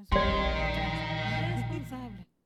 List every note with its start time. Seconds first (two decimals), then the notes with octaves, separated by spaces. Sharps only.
0.12 A#1 D#3 G3 D5 C6